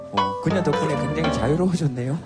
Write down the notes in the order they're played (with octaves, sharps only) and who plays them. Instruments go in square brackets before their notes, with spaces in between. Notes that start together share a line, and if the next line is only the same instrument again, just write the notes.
[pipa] B4 B5 C#6
[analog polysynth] F#3 A4 [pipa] G#3
[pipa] F3 B4
[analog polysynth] D2 A#3 D5
[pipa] C3 C4 C#4
[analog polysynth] C2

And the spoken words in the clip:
어, 그녀 덕분에 굉장히 자유로워졌네요.